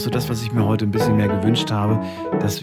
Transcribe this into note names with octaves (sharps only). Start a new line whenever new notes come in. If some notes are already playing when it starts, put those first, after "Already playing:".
Already playing: G#3 G#4
D#2
C#3 E3
A4
D#2 B3 B4
B4
A3 A4
D#3 F#3
D#4
D#4
F#2 E4
E4
B4
D#3 F#3 A4
G#4